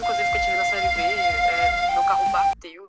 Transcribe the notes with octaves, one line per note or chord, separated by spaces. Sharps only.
F5
G5